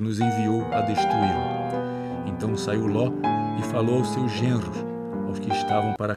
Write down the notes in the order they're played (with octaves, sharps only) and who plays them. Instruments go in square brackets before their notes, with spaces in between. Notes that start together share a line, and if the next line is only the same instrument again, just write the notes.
[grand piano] A#3 F#5
E2
F5
G3 G5
G#5
G5
B2
B3
F2
G3
D3
A2 G#5
A2
G#3
F3
A#3
G2
G3 G5
F#5